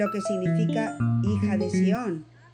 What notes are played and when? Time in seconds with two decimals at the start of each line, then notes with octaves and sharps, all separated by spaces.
0.06 E6
0.25 E5
0.46 E3
0.69 D4
0.87 F5
1.00 A#2
1.27 G2
1.42 G#3
1.61 G#4
1.74 F#3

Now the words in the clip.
lo que significa hija de Sión.